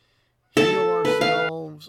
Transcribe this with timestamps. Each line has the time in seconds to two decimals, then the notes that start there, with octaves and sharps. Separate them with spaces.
0.57 A4
1.05 B4
1.21 F5